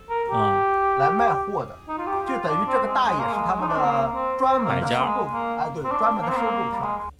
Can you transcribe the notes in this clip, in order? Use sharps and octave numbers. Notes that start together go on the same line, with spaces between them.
A#4
G4
D#4
F4
G4
F4
D4
C4
G#3
G#3
A#3
G#3
D#4
D4
C4
A#3
C4
C4
A#3
A#3
G#3
A#3
C4
D4
A#3
C4
A#3
G3
G#3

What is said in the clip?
的，啊，来卖货的，就等于这个大爷是他们的专门的收购，哎，对，专门的收购商。